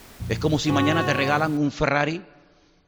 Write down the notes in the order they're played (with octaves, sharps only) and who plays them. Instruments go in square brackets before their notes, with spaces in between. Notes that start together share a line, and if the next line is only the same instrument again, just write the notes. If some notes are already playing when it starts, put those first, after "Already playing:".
[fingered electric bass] A#1 F2 A#2
[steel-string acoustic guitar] G#2 [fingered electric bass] C#3 G#3 A3 [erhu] F#4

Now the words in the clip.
Es como si mañana te regalan un Ferrari